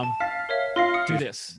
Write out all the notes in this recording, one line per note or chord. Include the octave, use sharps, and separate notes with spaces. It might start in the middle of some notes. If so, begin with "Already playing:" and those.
A5
F5 A6 B6
A#4 C#5 E5
F4 F5 C6 A#6 C7
D#6 C#7